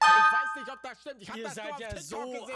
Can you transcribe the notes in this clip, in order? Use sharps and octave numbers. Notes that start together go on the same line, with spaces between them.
A5 D#6 G6